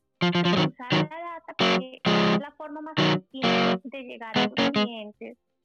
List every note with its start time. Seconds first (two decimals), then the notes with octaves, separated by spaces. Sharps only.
0.22 F3
0.35 F3
0.45 F3
0.53 G#3
0.57 D#3 F#3
0.92 D#3 F#3
1.60 F#3 A#3
2.06 F3 G#3
2.98 D#3 F#3
3.44 F#3 A#3
4.36 G#3 B3
4.58 A#3 C#4
4.76 G#3